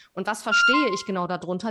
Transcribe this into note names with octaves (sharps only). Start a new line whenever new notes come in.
F6
F6
C6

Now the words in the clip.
Und was verstehe ich genau darunter?